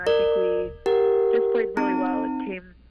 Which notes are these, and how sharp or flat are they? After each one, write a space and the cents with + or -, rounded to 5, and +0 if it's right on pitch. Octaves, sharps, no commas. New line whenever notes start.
A#4 -20 D5 +30
G4 +0 A#4 +0 F#5 +0
C4 +0 D#4 -20 A#5 -45